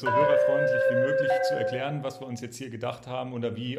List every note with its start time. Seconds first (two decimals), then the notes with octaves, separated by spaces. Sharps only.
0.06 D5 B5 F#6
0.21 C5 D5
1.30 F#5